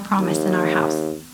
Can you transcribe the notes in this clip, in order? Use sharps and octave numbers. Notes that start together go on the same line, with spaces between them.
D#2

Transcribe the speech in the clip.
promise in our house.